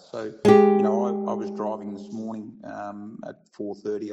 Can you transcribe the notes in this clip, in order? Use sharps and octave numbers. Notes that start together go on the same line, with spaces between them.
G#3 G4